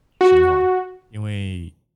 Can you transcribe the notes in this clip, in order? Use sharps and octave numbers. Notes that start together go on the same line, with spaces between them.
F#4